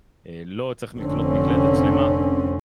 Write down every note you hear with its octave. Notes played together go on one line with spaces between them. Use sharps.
F1 D3 C4 C#4